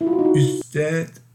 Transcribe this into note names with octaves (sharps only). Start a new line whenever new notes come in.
E4
F4
F#4
D#4
F#4